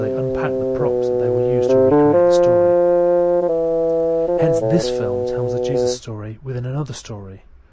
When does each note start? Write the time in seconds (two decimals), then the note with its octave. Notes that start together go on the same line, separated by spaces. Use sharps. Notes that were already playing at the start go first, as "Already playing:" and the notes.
Already playing: C3
0.79 B2
1.68 C3
1.91 D3
2.13 F3
3.42 F3
3.48 E3
4.28 F3
4.38 E3
4.61 A2
4.83 B2
5.73 B2